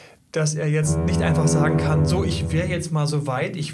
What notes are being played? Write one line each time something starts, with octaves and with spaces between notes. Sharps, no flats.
E2 G2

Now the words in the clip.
dass er jetzt nicht einfach sagen kann, so, ich wäre jetzt mal so weit, ich